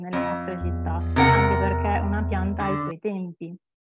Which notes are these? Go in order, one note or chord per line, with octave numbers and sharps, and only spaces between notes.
F2
E2
C3 A#4 F#5
D3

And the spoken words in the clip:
nelle nostre città, anche perché una pianta ha i suoi tempi